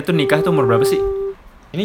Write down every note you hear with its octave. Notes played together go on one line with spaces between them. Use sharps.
G4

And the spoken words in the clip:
tuh nikah tuh umur berapa sih? Ini